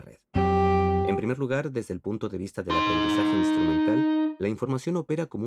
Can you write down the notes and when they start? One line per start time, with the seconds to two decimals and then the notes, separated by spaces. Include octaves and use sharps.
0.35 F2 F#3 C4 G4
2.70 D#4 C6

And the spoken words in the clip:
red. En primer lugar, desde el punto de vista del aprendizaje instrumental, la información opera como